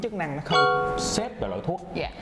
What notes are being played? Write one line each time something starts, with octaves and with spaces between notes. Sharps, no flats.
G#4 B4 F#5 C#6 F6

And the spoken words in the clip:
chức năng nó không xếp vào loại thuốc Dạ.